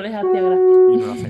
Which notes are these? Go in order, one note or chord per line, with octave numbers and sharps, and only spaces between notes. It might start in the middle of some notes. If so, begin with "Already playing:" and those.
F#4